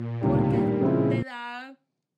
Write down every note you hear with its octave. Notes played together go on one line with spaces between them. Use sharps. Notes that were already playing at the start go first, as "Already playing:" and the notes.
Already playing: A#2
C#2 A2 C3 D#3 G3
G2 A#2 D#3 G3 A#3
A#2 C#3 F3 G#3 C4 E4